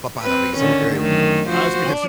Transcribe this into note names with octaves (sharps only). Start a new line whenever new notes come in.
C4 B4
D3 D#3 C#4
F#2 D#3 A3
F3 F#4 C5